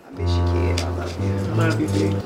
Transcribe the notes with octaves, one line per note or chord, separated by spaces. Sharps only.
F2
G2
A2
G2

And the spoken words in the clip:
I miss you, kid. I love you. I love you, D.